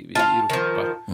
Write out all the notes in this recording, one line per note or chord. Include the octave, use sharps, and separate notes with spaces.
F4 F5 A5
D#3 F3